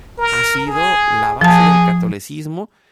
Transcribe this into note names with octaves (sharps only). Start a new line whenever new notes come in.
A#4
G#4
F3 G#4 A5